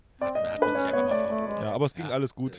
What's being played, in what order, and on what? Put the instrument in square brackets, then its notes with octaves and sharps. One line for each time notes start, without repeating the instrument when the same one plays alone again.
[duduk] C4 [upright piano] D5
[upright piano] D#5
[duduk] D4 [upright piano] B4
[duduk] C#4 [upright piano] C#5
[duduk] B3 [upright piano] C#5
[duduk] A3 [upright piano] D5
[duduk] A3
G#3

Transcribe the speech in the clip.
Hat, man- hat man sich einfach mal verhoben. Ja, aber es ging alles gut.